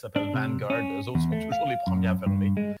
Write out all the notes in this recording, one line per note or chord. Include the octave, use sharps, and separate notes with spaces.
D4
C3
C#4
E2
A3
F5
F#2
G2
G#3